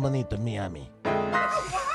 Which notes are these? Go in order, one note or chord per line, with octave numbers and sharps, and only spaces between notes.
D4
F2 D3 G#3 D#5 E5 G5
F5 C6 D#6 F#6 A#6 B6